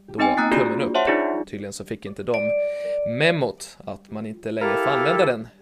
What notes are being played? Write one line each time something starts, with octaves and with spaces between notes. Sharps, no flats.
B3 C4 D#4 D#5 G5 G#5
A#3 A#5 D#6 F#6 A6 C7
A#3 D4 F4 F#4 G#4 D5
C5 C#5 E5 F#5 A5 C6
D4 D#4 F4 G#4 D5
D5
E4 G4 A4 A#4 F5